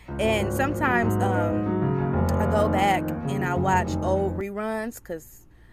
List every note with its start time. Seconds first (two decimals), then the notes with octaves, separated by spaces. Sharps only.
0.08 C#2
0.24 G#1
0.39 G#1
0.55 A#1
0.71 A#2
0.87 F#3
1.02 G#2
1.18 B3
1.35 D#4
1.50 G#2
1.66 F#3
1.82 C#3
1.98 D#2
2.13 F1
2.29 F1
2.45 D#2
2.61 D#3
2.77 F2
2.92 D#3
3.08 D#2
3.25 C#3
3.40 F3
3.56 F#1
3.72 F1
3.87 D#3
4.04 F2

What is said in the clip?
And sometimes um, I go back and I watch old reruns because